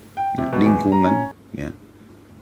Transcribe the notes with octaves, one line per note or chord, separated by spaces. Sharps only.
G5
C3
B2
E2
A#5
C#4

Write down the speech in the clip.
ya, lingkungan, ya,